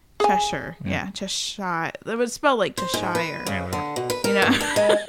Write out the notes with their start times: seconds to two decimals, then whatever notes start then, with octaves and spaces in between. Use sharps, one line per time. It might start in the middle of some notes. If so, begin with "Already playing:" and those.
0.20 G#4 G#5
2.77 C5
2.94 G#2
3.15 B4
3.46 C#3
3.73 D3
3.96 B2
4.10 B4
4.24 A#4
4.42 G2
4.61 D4
4.76 G#3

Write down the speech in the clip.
Cheshire yeah, Cheshire. It would spell like Cheshire. Yeah, whatever. you know?